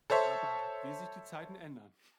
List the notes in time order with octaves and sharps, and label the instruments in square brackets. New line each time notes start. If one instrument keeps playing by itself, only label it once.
[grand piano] A4 C5 C#5 E5